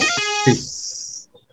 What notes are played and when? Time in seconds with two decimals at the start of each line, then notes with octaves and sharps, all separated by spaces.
0.02 D#5
0.10 F5
0.17 G#4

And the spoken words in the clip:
Sí.